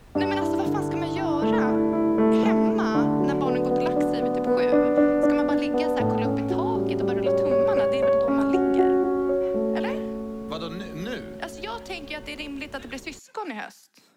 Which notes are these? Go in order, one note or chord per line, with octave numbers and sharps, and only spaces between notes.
G2
E4
D3
E4
E4
A3
E4
E4
A3
A3
A3
D3
F#3
B3
B3
D4
B3
B3
D4
D4
D4
D4
B3
A2
C#4
F#4
G3
G3
C#5
C#5
C#5
C#5
C#4
F#4
F#4
F#4
C#5
A3